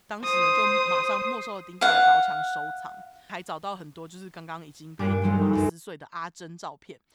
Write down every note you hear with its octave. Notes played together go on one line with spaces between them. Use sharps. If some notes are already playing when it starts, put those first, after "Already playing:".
C5 D#6
F5 F#5
G2 A#2 G3 D4 G#5 D6
F3 F#3 G#3 A3 D#4
C#2 F#2